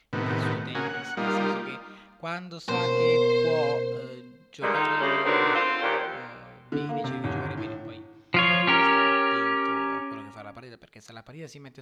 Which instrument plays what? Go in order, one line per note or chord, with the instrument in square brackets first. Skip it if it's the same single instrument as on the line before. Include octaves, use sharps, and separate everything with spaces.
[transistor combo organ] A2 C3 D#3 B3
C#3 A#3 F#4 G#4
F#5
G3 A#3 D#4 F4
[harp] B2 A#3 C#4 [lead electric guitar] C5
[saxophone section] G2 A#2 D3 D#3 G3 G#3
D#4 F4 A4
D3 G3 A3 A#3 C#4 G#4
D3 D#3 B3 C4 D4 F#4
C4 F4 A4 C5
D#2 A#2 D#3 G4 D5
[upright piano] D3
A#3
C3
D#1
G1
A2
[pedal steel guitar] F3 F4 C#5
C#4 G4 A#4